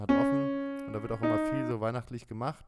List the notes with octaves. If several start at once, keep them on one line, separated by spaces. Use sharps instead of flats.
C#4
D#4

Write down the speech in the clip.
hat offen und da wird auch immer viel so weihnachtlich gemacht